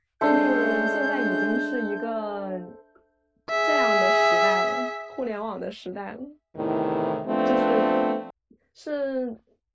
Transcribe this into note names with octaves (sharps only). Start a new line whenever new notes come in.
G#3 A3 C#4 D4 A4 C5 E5 G6
G#4 E5
E2 A2 C3 D#3 E3
F3 A3 B3 C4 D4